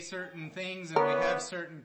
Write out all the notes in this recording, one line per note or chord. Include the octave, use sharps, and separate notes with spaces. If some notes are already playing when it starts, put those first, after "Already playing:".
D3 E3 B3 A#4 C#5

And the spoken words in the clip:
certain things and we have certain